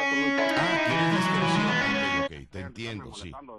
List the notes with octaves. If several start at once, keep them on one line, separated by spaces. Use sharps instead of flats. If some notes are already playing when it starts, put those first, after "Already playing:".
Already playing: C#4
E4
D#4
E4
D#4
E3
G#3
F#3
E3
G#3
B3
C#4
C#4